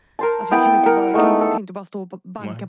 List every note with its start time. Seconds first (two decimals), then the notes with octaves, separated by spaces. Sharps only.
0.19 A#4 C5 A5
0.51 B3 E4 G5 A5
0.83 A#4 F#5
1.14 G#3 A3 B3 D#4
1.41 A4